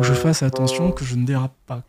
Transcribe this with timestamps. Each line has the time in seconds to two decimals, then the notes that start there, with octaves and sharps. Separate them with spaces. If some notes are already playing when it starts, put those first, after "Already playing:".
Already playing: B2
0.53 C3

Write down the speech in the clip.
que je fasse attention, que je ne dérape pas.